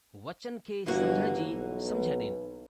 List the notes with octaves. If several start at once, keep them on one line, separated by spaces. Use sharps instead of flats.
G1 E3 A#3 F#4
B1